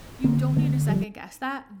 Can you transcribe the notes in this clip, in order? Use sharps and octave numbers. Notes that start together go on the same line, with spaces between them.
D3 A#3 C4
D3 A3 B3
F3 G3